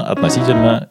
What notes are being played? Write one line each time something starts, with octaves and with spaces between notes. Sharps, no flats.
C#4
B2 F#3 D#4
E4
D#4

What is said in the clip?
относительно